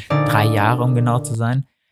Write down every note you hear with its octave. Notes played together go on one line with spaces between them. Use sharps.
A#2 D3 D#4 D5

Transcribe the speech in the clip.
Drei Jahre, um genau zu sein.